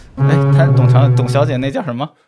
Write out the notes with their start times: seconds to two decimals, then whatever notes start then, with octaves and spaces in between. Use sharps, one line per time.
0.19 C#3
0.65 B2